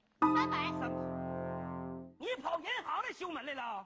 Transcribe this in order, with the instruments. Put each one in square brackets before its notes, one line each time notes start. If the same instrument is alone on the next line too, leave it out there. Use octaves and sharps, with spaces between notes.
[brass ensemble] F2 C3 [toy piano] D#4 [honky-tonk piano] A5 B5 D#6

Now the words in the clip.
三百。三百。你跑银行来修门来了？